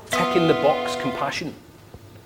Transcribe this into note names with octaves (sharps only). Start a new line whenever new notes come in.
B3 F4 E5 D#6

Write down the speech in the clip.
ticking the box compassion.